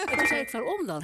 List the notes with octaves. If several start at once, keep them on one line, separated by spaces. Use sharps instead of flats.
D7
C7
A#6
D7
B6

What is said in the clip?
En toen zei ik, waarom dan?